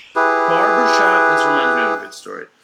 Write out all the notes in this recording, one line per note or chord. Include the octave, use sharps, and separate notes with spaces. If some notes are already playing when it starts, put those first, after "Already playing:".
E4 G4 G#4 B4